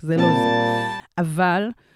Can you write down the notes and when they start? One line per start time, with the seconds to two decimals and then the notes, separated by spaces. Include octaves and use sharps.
0.16 A#2 G3 A#3 C4 A5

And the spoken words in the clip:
זה לא זה. אבל...